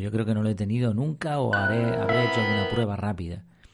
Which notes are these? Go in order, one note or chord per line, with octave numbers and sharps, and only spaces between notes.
C4 E4 A#4 F#6
B3 E5 B5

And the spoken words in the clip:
Yo creo que no lo he tenido nunca o haré, habré hecho alguna prueba rápida.